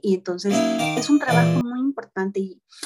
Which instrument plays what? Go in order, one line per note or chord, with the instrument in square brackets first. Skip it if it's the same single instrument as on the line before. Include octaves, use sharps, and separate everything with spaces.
[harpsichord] F#3 A#3 C#4 D#4 E4
D#3 A#4 F5 D6
D#5
A#2 E3 G#3 D5